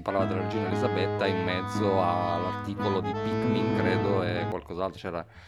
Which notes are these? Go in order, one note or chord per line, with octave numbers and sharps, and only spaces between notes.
D4
G#2 E4
G#3 G#4
A3 A4
F#4
G#2 G#3 G#4
B4
A3 A4
B3 B4
G#2
G#2 B3 B4
G#4
A3 A4
A2
B2
A2
G#2
G#2
G#3 G#4